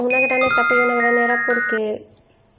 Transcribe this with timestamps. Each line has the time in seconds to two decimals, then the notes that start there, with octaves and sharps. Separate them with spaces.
0.10 D#7
0.30 C7
0.41 D#6
0.51 F6
0.70 C7
1.00 A#6
1.30 G#6
1.50 F#6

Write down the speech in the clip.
una gran etapa y una gran era porque